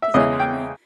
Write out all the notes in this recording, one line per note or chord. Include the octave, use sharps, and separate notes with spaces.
E5
E2 C#3 G#3 C#4 E4 D#5
G5